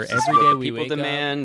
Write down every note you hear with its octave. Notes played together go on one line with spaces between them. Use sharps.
F6
A5
F5
D6